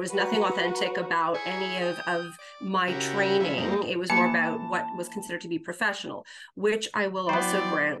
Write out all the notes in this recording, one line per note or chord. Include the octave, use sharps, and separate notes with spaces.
F#4 B4 A#5
E4 G#4 G#5 C#6
G5 D#6
D5
C#3 E4 F#4 G4 A#4
E3 F3 G#3 C#4 E4
F#2 G3 A3 A#3 C4 D#4
E3 A#3 A5 C#7
F#3 B3 E4 C5 D5 G5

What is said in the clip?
was nothing authentic about any of, of my training. It was more about what was considered to be professional, which I will also grant